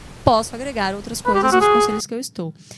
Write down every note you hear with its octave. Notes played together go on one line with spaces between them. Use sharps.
B4
G4
C4
F#4
G#4